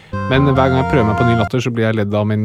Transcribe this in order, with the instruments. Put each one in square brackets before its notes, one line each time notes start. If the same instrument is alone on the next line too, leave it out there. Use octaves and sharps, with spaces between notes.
[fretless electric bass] G2 [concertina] C5
[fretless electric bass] E2 [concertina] C4
[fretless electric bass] F2 [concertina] F5
[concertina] A#4
F4
F5